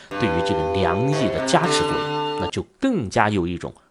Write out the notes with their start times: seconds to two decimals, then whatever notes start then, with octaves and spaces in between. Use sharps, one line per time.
0.11 G2
1.13 G#2
1.38 C3
1.63 D3
1.89 D3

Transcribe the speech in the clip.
对于这个凉意的加持作用，那就更加有一种